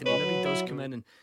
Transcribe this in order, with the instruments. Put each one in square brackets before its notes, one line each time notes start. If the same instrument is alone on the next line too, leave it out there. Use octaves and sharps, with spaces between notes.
[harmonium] A#2 G#3 C#5 [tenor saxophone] B4
[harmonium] F#3
[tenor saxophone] E4
B2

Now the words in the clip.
And he maybe does come in and,